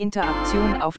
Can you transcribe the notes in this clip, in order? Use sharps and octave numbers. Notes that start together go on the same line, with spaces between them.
G1 C4 D4 D#4 F4 A4 C6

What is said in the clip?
Interaktion auf